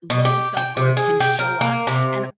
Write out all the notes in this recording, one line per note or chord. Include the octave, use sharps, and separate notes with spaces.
B2
G4
G5
C3
G#4
G4
A#4
A#3
C3